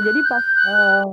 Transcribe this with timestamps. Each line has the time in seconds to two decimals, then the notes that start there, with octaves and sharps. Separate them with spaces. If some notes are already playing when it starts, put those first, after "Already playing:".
Already playing: F#6
0.24 G6
0.56 F#6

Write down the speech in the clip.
Jadi pas eh,